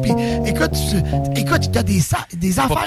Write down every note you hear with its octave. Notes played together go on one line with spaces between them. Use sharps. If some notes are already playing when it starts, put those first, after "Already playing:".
Already playing: C3
A#3
D2
D2
C#3
F#2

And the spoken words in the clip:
Puis, écoute, tu, écoute, tu as des, sa- des affaires.